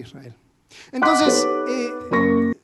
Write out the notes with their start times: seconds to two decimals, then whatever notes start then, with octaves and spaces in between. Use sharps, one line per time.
1.01 D#5 F#5 C6 D6 F#6 B6
1.25 B3 D#4 G4 A4 B4 C#5
2.11 F#1 A#3 A#4 C#6 A#6